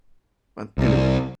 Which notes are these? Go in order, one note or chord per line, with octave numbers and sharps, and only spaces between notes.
C2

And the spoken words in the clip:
But anyway.